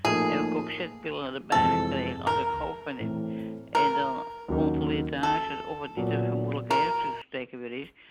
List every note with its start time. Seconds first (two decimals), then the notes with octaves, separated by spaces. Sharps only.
0.04 A2 F3 A#3 D#4 G#4
1.52 F2 C3 E3 G#3 C4 A4
2.27 A#4
3.00 A2 E3 A3 C4
3.75 A#4
4.48 D#2 C#3 F#3 A#3 D#4
5.23 A4
5.97 A#2 F#3 B3
6.71 A#4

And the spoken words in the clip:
heb ik ook zetpillen erbij gekregen als ik hoofdpijn heb. En dan controleert de huis het of het niet een vermoedelijke hersenversteking weer is.